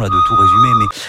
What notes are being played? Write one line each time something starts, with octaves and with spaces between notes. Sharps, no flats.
D6 D#6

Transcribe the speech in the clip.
là de tout résumer, mais